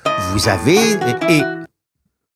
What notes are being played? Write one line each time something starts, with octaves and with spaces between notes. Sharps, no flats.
A2 D#5
A2
F#4
E3 G#4
F#4
E3 E4
F#4